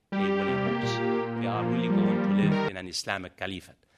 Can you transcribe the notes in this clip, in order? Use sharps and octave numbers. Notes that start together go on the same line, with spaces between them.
G3 G4
G3
C3
A#3
A#2
A#2
A#2
A#3
F3
A#3
G3
G3
G3
D#3
A#4